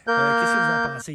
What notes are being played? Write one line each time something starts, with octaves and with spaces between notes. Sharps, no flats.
A#3 A#4 G6